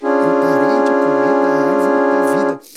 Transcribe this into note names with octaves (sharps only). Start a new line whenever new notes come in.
C#4 D4 F4 G#4